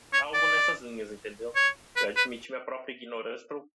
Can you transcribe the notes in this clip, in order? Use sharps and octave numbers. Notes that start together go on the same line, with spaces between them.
C#5
D5
C#5
B4
B4